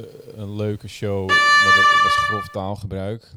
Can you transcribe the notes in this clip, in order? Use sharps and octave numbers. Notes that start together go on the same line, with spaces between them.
D5